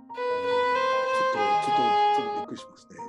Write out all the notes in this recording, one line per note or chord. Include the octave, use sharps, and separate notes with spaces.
B4
B4
C5
C5
G#4
G#4